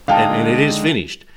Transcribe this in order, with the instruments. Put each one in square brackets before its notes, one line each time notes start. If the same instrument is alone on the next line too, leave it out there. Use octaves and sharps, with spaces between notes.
[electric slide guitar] D3 G#3 D#4 [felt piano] F5 G5 A5